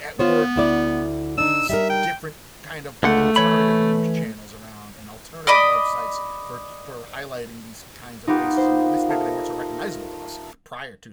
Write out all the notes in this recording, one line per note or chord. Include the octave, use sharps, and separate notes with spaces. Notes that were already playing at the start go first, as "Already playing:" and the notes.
B3 F4 C5 C#5
D2 E4 D5
D4 D#4 E6
G3 D#4 A#4 E5
G5
C#2 D3 A3 F#5
E3 C#5 B5
D5 D#5 B5 D6
A#3 B3 D#4 F4 G4
C5
A3 D#4 A#4